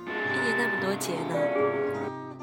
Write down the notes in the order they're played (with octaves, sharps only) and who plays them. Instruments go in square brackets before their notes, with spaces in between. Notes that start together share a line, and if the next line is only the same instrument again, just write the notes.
[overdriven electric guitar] B2 G#3 [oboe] A5
[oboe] C#4 [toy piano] D5
[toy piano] G#4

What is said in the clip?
一年那么多节呢。